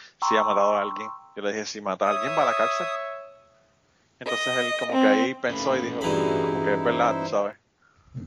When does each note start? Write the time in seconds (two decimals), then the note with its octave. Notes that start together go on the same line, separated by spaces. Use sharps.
0.22 G5 A#5 C6 C#6 E6
2.05 C#5 E5 D#6
4.27 D#5
4.91 C4
5.50 D#2 C#4 A4 B4 B5
6.01 G2 E3 D#4 E4 F#4 G#4 B5
6.82 C5 E5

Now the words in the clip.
si ha matado a alguien? Yo le dije, si mata a alguien va a la cárcel. Entonces él como que ahí pensó y dijo, como que es verdad, tú sabes.